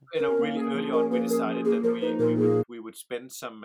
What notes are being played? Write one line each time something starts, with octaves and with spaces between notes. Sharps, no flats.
B4
C#4 A#4
A#3
G#4
F3
C#4 A#4
A#3 B4
G#4 A#4
F3
A#3 G#4
F3 A#4
D#4 B4
A#2 A#4
A#3 G#4